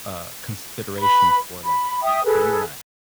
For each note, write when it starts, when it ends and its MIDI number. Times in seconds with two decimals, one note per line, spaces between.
0.98 1.38 71
0.98 1.38 83
1.64 2.00 83
2.03 2.22 76
2.03 2.22 79
2.03 2.22 87
2.25 2.63 68
2.25 2.63 69
2.25 2.63 71